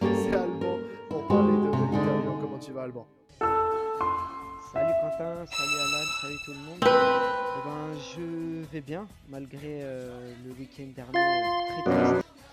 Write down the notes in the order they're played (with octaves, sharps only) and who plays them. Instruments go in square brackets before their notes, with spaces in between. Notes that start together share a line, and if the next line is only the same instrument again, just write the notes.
[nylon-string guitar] A#3 C#4 G4 A4 C#5
A#4
E4
G#3 F#4 G4 C5
C3
D3 G#3 D#4
[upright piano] A4 E6
C6
E5
[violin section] E6
[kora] C4 B4
[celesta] F4 F5 A6 [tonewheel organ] C6
[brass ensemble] F#2 B2 [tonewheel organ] F#3 B3 D4